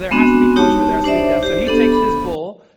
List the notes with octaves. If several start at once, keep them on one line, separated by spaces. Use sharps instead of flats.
G#3 B3 C4 D4 F#4
D#4 G4 C#5 A5
D4 C5 D5 E5
G4 C5
B3 D4 A4
B5